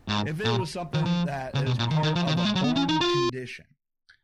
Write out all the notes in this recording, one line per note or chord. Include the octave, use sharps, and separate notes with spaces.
G#2
A#2
D#3
F3
C#3
B2
A#2
D#3
D#3
F3
D#3
F3
G#3
F#3
B3
C#4
D#4
F4